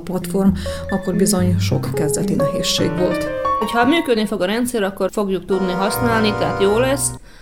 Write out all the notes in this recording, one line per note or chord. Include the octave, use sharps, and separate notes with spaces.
F3
E2
C#5
A6
G#3
G2
C3
G#4
G3
C#5
D3
D#4
D5
C5
C#6
A#5
G3 B3 F4 A#4
A#1 F#2
B1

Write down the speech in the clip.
platform, akkor bizony sok kezdeti nehézség volt. Hogyha működni fog a rendszer, akkor fogjuk tudni használni, tehát jó lesz.